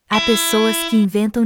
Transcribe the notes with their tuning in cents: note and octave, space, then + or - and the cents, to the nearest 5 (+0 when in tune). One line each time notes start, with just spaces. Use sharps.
E4 +20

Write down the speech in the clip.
há pessoas que inventam